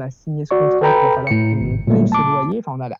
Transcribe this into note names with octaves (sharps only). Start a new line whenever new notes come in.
F#4 D5 C#6
A4 B4 G5 A#5 B5 G6
A2 C#7
G#1
A#2 F#3 G3 A3 A#3
A5 D6